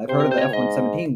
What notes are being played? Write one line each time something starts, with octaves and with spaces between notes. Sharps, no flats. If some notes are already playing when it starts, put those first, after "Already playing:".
C3 C5
A#4
C5
D#5
C#5
G#2 D#5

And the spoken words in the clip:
I've heard of the F one seventeen,